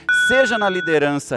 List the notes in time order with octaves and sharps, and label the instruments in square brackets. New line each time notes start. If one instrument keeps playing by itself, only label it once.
[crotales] F#6